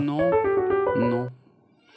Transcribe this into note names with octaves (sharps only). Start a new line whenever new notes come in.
C#5
A4
G4
F#4
G4
B4
B4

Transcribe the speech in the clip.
Non, non.